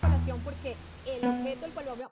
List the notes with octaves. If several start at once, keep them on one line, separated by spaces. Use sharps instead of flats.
E2
B3